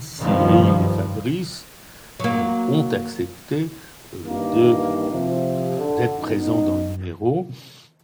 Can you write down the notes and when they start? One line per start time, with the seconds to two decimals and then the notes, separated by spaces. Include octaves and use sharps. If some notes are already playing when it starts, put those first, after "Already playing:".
0.21 C2 G2 D#3 F3
2.20 F#3 A#3
4.25 G2 D#3 E3 A#3
5.11 C3 F3
5.77 D3
6.18 F#2 B2 D#4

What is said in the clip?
Cyril et Fabrice euh, ont accepté euh, euh, d'être présents dans le numéro.